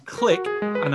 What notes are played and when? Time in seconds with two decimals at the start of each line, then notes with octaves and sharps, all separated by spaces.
0.18 A#4
0.31 F#4
0.46 G#4
0.62 G#3
0.75 B4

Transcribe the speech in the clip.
click and